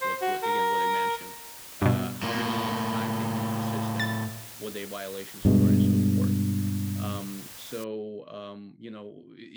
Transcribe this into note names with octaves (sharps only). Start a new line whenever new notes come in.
C5
F#4
A#4
G2 B2
A2 A#3
A6
G2 B2 G#3